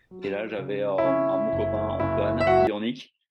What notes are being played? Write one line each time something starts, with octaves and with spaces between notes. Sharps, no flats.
F#3
C#3
E4
C#3 C#4
F#1
F#1 E4
E5
F#3 F#4 F#5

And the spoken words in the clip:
Et là, j'avais euh, un mon copain Antoine Bionic